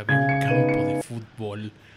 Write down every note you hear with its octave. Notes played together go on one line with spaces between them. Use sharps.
C#3 G#6
C#7
B3 D#4 D#7
C#7